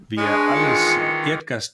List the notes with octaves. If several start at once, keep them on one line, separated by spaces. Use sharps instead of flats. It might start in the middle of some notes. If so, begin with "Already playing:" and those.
G#3 D4 B4 C#5
D#3 E3 F4 C#7